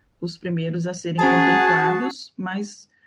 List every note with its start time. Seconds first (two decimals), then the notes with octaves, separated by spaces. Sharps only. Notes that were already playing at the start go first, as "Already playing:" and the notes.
1.19 C#4 F#4 G#4 C5 A5 A#5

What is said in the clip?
os primeiros a serem contemplados, mas